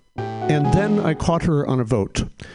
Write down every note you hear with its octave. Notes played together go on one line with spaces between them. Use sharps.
A2 G4 G5
F#4 F#5
E3 G#3 G#4 G#5
G#5